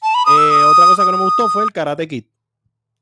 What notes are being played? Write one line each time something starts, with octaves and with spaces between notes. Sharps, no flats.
A5
B5
D#6
E6
D#6
D#6